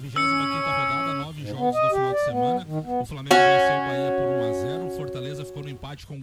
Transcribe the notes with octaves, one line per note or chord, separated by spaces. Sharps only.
C#4 E6 C#7
G#2
B3
D#5
G4
D5
B3
D#3
B3
C#4 F#4